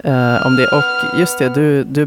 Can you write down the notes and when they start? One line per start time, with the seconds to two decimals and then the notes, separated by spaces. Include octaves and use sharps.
0.14 F6
0.73 B3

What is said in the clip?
om det. Och just det, du, du